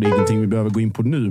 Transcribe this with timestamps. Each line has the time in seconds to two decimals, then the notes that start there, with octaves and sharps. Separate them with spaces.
0.05 G#4
0.12 B4
0.18 A4